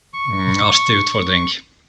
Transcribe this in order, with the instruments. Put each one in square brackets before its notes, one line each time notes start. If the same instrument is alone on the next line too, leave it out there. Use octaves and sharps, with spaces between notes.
[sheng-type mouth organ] C#6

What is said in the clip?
Mm, artig utfordring.